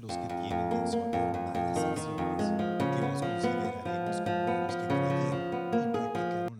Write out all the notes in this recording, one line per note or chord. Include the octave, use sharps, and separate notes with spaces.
F2
F2
F2
A#3
A#3
F2
F2
F2
D#3
D#3
F2
G#3
F3
C#3
B3
F3
B3
B3
F3
G#3
F3
B3
F3
C#3
F3
F3
B3
A#3
G#4
F3